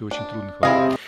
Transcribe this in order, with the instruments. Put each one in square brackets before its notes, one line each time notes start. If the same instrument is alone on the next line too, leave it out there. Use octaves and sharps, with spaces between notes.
[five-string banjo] D4
[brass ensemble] C3 [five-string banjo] E4 G#4 F5 [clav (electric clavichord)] D#5